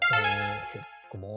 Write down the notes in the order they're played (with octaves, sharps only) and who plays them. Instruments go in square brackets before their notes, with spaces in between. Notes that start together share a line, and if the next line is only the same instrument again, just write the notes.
[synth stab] F5
A4
G#5